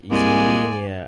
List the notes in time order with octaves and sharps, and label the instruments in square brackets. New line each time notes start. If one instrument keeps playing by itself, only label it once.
[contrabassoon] C2 [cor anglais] G#3 [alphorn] A#3 [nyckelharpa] D5 G#5